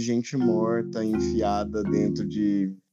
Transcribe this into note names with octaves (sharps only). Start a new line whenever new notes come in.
C#3 F#3 A#3 F4
D#2 D#3 G#3 C4 F4
D#3 A#3 C#4 F4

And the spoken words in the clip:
gente morta enfiada dentro de,